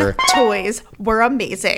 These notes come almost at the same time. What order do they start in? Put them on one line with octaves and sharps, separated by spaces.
C6 C#6 F#5 A#5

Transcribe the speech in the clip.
were toys were amazing.